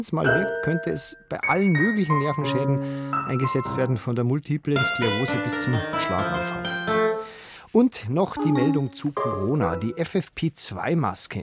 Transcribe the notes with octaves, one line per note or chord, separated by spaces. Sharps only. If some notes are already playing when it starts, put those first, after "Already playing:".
A#4 E5 F#6 G6
C#7
A#6
C6
C#3
E6
C6
C2
F5
B4
D4
A#4
D#3
E4
F3
C5
G5
A3
D4 G#4
C#4 A#6
G#4 C#5 D#5 C6 D6
E3 B4 E6